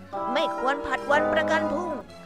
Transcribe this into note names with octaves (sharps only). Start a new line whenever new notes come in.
G3 E4
A#4
G#2 G3 G#3 B3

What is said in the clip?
ไม่ควรผัดวันประกันพรุ่ง